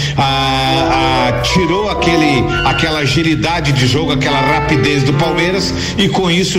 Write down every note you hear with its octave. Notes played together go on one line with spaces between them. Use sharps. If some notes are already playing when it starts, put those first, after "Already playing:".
C4
E4 B4
C#5 D5
B4 B5
B3 F4
F6 F#6
C4
A4
G4
F3
F2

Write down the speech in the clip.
a, a- tirou aquele aquela agilidade de jogo, aquela rapidez do Palmeiras e com isso